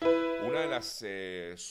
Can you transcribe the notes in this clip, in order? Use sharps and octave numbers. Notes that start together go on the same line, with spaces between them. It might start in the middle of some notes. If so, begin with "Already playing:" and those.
E4 B4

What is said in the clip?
Una de las, eh,